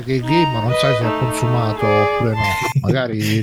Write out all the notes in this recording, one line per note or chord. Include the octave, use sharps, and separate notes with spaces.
D#4 A#5
B4 D#5
A3 D#4
G#4 D5
A5 C6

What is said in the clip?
che è gay ma non sai se ha consumato oppure no magari